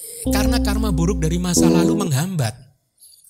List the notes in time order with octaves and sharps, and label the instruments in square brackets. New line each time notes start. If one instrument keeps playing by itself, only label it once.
[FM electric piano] B1 C4
[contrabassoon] E2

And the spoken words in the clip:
karena karma buruk dari masa lalu menghambat.